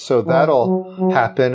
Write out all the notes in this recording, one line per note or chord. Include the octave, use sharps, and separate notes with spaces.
E3
F#3
F#3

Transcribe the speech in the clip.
So that'll happen.